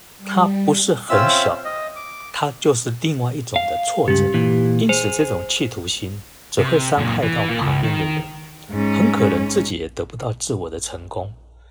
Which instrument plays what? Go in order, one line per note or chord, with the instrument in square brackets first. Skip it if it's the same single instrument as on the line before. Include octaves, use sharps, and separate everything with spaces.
[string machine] G3
[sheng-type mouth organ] C4 C#4 F4 E5 E6
D#5
D6
[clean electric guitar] F5
[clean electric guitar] C#2 G2 C#3 [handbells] G4
[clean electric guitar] A#2 E3
[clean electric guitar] G#4 [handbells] C5
[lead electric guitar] C3
F#2 A#2
E3
A#3 F4
C#2
D#3
[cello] G#2 C#4